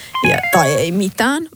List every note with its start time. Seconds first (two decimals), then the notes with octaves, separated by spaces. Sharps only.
0.15 C6
0.25 G#5
0.34 F#5
0.43 F5
0.53 C#5